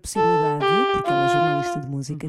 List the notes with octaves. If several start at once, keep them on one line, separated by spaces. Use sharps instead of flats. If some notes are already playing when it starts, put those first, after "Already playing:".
A4
G4
F4